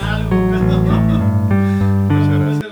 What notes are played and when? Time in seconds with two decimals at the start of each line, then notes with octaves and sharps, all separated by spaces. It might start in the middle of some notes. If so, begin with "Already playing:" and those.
0.01 A1
0.31 F#3
0.61 A1
0.91 A2
1.21 G2
1.51 G3
1.81 G2
2.10 D3